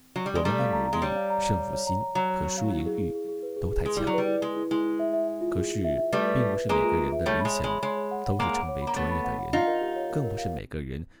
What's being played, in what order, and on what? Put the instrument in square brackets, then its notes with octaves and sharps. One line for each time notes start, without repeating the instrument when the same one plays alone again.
[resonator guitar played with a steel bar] F#3
G3
G#3
[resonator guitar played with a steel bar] G3 A3 [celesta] A#5
[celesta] F5
A#5
A#5
[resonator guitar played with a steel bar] G#3
[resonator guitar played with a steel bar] G3 [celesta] C#5
[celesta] F5
A#5
A#5
C#5
C#5
A#5
A#5
[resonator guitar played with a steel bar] F#3 [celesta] C#5
[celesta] C#5
C#5
F5
E4
G#4
G#4
G#4
G#4
B4
G#4
G#4
[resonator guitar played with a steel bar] G#3 [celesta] G#4
[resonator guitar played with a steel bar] G3 [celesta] E4
[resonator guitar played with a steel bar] F#3
[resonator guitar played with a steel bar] G3 [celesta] B4
[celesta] E4
[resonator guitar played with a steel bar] G#3 [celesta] G#4
[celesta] E4
[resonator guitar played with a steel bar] G#3 [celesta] E4
[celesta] E4
E5
E5
E5
F4
G#4
G#4
E5
E5
[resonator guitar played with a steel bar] G3 A3 [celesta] B4
[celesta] B4
B4
B4
[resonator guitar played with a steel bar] G#3 A#3 [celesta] G#4
[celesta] F4
F4
E5
[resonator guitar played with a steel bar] G3 A3 [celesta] C#5
[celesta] B5
[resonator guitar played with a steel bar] G#3
[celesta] C#5
[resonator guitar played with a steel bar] G#3
[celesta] B5
[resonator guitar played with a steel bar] G#3 [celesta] C#5
[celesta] C#5
F#5
F#5
[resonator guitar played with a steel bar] G#3 A#3 [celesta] D6
[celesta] F#5
C#5
B5
[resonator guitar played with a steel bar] A#3
[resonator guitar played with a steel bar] A3 B3 [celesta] C#5
[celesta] B5
F#5
F#5
[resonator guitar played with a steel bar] D#4 F4 [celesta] F5
[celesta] A#4
G4
C#5
A#4
A#4
F5